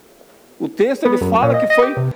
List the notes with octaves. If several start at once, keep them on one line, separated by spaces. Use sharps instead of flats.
B3
F#2
A#2
D#5
D#5
G4
C3